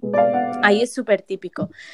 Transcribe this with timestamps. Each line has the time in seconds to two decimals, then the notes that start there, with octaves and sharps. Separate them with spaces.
0.02 B2 G#3 B3
0.13 D5
0.18 F5
0.33 F#5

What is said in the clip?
Ahí es súper típico.